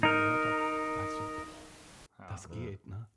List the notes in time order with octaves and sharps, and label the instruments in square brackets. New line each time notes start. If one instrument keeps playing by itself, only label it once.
[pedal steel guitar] D#4 A#4